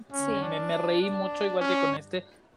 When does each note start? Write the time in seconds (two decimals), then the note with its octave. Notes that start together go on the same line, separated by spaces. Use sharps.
0.13 C#4
0.42 D4
1.01 D4
1.59 C#4